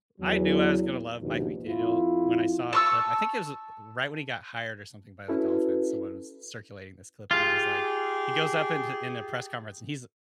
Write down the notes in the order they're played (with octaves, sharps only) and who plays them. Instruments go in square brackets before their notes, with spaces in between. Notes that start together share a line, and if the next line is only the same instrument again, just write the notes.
[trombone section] E2 F#3
A#1 D#2 G#2 B2
F2 E4 F4
[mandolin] A5 C#6 E6
[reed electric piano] C#4 E4 A4 [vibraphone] F#4 B4
[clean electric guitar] F4 [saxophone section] G4 G#4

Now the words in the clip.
I knew I was gonna love Mike McDaniel when I saw a clip. I think it was right when he got hired or something by the Dolphins. Someone was circulating this clip, and he was like, he goes up into in a press conference, and he's